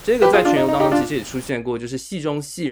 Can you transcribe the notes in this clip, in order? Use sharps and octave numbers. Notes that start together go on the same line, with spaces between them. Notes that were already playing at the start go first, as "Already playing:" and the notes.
G4 B4
F4 G#4
D4 F4
D#4
D#4
D#4 G4
D4 F4